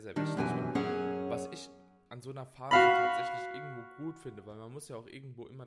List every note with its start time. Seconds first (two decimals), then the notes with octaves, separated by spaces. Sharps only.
0.16 D#3 G3 D4
0.37 F#2 B2 E3 G4 G5 G#5
0.75 F#2 C#4 G#4 F#5
2.71 F#4 F5 B5